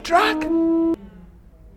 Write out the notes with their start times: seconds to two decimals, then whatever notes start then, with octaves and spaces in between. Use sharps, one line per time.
0.17 D#4
0.47 E4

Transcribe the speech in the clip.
track.